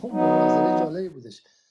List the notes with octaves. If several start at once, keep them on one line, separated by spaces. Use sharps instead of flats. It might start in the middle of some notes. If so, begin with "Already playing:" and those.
F#3 B3 D#4